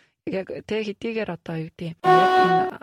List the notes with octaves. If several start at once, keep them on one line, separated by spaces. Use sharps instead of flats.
F#4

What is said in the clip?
яг тэг хэдийгээр одоо юу гэдэг а яг энэ